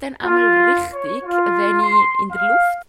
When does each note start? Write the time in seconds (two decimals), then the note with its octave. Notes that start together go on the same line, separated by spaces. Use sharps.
0.25 F4
0.94 C#5
1.23 F4
1.82 C6
2.32 F5